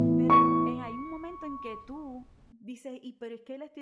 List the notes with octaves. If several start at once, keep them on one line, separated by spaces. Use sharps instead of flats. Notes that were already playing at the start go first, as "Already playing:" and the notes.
Already playing: A2 E3 B3
C#6